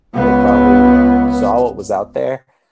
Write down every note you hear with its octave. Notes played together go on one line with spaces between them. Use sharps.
C#2 B3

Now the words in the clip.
they probably saw what was out there